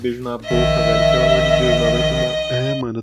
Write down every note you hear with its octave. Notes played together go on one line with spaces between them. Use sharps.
A#1 D#3 D#5 E5 B6